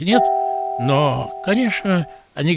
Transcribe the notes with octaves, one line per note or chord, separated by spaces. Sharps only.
G4 E5 F#5 G5